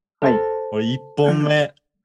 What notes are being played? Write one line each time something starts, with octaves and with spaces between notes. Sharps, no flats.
A4 C5 A5